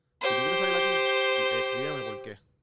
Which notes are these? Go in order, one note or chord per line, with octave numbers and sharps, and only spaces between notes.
G4 C5